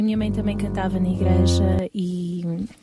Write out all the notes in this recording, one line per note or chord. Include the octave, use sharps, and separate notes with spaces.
G1
F2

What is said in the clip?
a minha mãe também cantava na igreja e